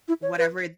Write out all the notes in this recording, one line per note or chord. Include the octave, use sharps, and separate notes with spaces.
E4
C#5
B4